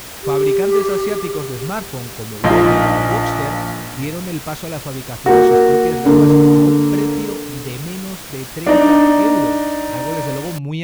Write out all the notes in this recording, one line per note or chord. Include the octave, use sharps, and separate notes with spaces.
G4
A#1 D#4 F4
A#3 F#4
D3 A#3
D4 D#4